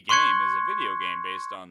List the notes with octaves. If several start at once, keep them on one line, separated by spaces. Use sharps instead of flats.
C6 C#6 F#6 G#6 C#7